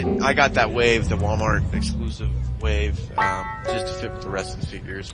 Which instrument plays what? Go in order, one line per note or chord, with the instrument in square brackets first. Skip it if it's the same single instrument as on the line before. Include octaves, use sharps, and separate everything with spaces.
[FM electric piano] G3 G#3 A#3 C4 F#4 G4
[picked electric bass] F2
G1 C#2 F#2 D3
C#2 F#3 A3
B1
C#2
[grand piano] A5 C#6 E6 G6 A#6 B6
F#4 C#5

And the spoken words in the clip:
it. I got that wave, the Walmart exclusive wave, um, just to fit with the rest of the figures.